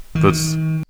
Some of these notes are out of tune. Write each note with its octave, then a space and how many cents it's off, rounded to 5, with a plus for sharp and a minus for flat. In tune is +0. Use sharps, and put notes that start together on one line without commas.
D#3 +35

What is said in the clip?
es